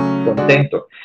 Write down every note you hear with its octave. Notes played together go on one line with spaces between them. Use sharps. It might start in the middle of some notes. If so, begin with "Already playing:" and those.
Already playing: C#3 F#3 A3 C#4
D3 G#3 D4 F#4